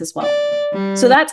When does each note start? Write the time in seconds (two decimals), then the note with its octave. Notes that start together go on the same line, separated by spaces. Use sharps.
0.21 D5
0.73 G3